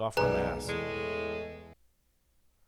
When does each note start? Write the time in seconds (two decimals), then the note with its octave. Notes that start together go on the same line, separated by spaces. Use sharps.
0.17 B1 G#2 G3 G#4 B4 G#5 A#5 F#6
0.68 E2 A2 G#3 A3